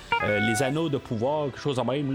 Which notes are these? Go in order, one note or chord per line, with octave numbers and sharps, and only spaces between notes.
A#4
G#4
F#5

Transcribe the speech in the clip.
les anneaux de pouvoir, quelque chose de même.